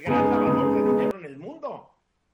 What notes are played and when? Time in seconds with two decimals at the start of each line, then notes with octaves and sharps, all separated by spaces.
0.07 C#3 G#3 B3 D#4 G#4
0.46 C#3 G#3 B3 D#4 G#4
0.85 G#3 B3 D#4